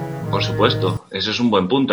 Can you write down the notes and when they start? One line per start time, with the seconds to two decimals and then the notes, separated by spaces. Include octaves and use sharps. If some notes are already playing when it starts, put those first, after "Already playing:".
Already playing: C#3 E3
0.24 B1 A2 D#3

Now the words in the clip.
Por supuesto, eso es un buen punto.